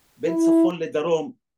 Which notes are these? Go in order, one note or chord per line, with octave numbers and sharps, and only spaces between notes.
E4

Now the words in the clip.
בין צפון לדרום